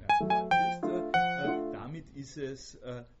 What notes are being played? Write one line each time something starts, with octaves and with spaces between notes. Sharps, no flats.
G#5
F#3 A3
G#5
F3 G5
A3 D4 F4
F3 F#5
A3 D4 F4